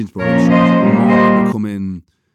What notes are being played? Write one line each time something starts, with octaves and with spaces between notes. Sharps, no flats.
A#2 F3 A#3 C#4 A#4 C#5
C5 D#5
A#2 G3 A#3
C5 D#5